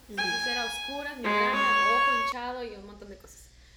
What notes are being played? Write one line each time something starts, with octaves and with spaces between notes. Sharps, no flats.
G#5
G#3
C#5